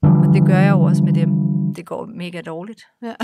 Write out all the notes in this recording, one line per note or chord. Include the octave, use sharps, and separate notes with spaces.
D3 E3 F3 G3